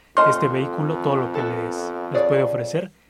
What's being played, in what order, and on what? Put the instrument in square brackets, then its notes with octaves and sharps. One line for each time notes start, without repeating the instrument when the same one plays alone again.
[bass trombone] F2 [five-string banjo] A3 D#5 A5 [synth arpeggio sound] C6 F6
[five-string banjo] B3 A4
G#4 C#5 D5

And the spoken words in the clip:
este vehículo, todo lo que les, les puede ofrecer